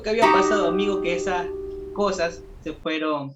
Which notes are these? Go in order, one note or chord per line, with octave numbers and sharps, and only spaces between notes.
D#4 F#4 G4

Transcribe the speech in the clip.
que había pasado, amigo, que esas cosas se fueron,